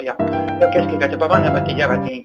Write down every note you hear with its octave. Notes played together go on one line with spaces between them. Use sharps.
G2 E3 A#3 E5
G5
G5
F5
G2 E3 G3
G1 F2 E3 G3 E5
F5
C#3 G3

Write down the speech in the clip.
ja, ja keskikäiset, jopa vanhemmatkin jäävät niin